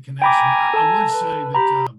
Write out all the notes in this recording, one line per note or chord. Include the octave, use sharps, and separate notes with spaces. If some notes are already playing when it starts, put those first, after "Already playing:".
G5 G#5 A#5 B5 D6
A4 A5
B4
G4 A#5 B5